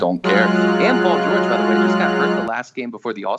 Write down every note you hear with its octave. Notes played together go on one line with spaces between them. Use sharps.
F#3 G#3 F4 F6 F#6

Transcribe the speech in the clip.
don't care. And Paul George, by the way, just got hurt the last game before the All